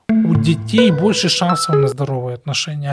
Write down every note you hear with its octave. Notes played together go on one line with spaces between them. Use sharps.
A3
A2
B4
E6
G#4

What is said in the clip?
у детей больше шансов на здоровые отношения.